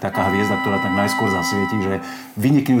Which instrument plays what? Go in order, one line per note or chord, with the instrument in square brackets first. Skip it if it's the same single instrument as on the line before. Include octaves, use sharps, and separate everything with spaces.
[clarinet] C4 [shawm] B5